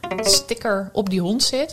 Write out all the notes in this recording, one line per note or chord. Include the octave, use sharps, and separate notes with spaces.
F4
F#3
A3
G3
C#4